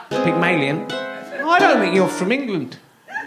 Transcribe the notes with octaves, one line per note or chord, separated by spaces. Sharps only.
G#3 B3 C4 G#4
C5 E5 F#5
D4 E4 A#4 B4
D4 A#4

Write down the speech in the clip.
Pygmalion. I don't think you're from England.